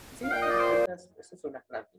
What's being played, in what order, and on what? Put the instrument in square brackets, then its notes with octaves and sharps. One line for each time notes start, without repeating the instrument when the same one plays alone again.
[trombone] A#2 [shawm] F5
[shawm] G5
D#5
D5
C5